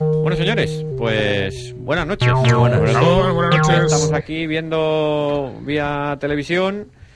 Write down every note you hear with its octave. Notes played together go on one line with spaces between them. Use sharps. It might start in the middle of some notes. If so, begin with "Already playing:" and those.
Already playing: D#3
C3
B2
B2
C3
B2
D#3
C3
D#3